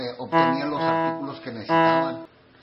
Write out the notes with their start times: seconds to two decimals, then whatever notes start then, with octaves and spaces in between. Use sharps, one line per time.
0.33 E3
0.78 E3
1.69 E3